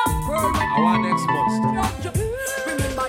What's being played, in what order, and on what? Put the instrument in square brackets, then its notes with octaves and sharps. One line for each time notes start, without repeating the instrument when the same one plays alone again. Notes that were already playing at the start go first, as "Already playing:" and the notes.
Already playing: [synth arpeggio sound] A5 B5
D#3
D2
C6
C3 B5 C#6
D2 A5 B5
A3 A#5 C6
C3 B5 C#6
E3 B5 C#6
C3 A5 B5
A3
C3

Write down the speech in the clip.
and pearl. When Our next monster. Remember